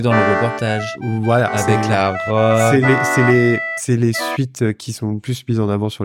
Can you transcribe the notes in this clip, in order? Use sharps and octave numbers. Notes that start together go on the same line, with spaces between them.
A3 D4 G4 D5
D5
F#5
E5
G5
G5
A3 C4 G4 F#5
D5
D5
F#5
E5
F#5
E5
F#5
B3 D4 F#4 E5
E5
B3 E4 D5